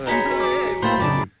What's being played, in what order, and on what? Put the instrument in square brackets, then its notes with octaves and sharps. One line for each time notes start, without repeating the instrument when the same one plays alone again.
[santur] F#3 G#3 B3 [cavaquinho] D#4 G#5 [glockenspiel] A#5 B6 C#7
[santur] G#5 [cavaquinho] D6
[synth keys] A2 A3 A#3 [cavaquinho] C5 E5 G5 [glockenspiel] B5 A6
[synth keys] F#2 C#3 [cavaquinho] D5 A5